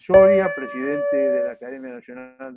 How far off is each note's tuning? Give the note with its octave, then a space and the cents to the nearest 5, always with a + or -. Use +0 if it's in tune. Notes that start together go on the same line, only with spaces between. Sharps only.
D5 -40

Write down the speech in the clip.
Soria, presidente de la Academia Nacional